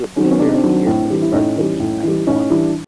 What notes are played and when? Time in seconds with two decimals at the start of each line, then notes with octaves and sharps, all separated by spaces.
0.16 D#3 F#3 C#4
0.24 C4
0.30 B3 C#4
0.39 C3 D4
0.47 D#4
0.54 C4 D4
0.63 D#3 F#3
0.87 A2
1.10 E3 G3
1.22 E4
1.33 A2 C#4 D#4
1.56 E3 G3
1.80 A2
2.03 E3 G3
2.26 A2 C#4 D#4
2.50 E3 G3 D4 E4